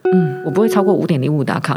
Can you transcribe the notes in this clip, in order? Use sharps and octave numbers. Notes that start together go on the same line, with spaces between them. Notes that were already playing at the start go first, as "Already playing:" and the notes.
F#4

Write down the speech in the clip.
嗯，我不会超过五点零五打卡。